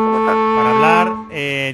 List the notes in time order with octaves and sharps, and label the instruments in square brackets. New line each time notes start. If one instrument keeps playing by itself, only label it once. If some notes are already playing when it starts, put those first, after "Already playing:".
Already playing: [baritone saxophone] A3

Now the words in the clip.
¿Cómo estás? Para hablar eh,